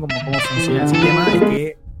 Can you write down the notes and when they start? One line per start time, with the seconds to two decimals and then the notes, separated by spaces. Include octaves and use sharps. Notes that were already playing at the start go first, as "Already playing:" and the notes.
0.10 E5
0.34 E5
0.40 D5
0.45 C5
0.56 E3
0.68 C3
0.79 D3
0.91 E3 A4
1.03 F3 B4
1.27 G#3
1.33 F3
1.41 G#3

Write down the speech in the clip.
Como cómo funciona el sistema, es que